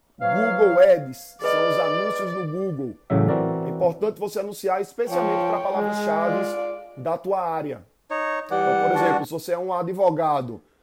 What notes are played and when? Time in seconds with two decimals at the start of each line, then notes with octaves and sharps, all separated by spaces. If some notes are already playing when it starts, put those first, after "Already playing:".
0.20 C3 E3 F#3 C#5 F5
1.42 G#4 B4 D5 D#5
3.10 A1 A2 C#3 F#3 E5
3.28 E3 C4 F#4 A#4 D5
5.09 F3 C#5 G5
5.73 G#3 G#4
6.24 F4 D5
8.11 D#4 C#5
8.51 E3 G3 D5 F#5
8.95 D4 F#4